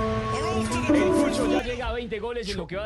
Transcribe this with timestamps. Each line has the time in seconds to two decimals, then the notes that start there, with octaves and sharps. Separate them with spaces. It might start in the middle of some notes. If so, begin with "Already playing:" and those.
Already playing: A3
0.52 A3
0.70 B3
0.89 D4
1.00 F#4
1.08 E4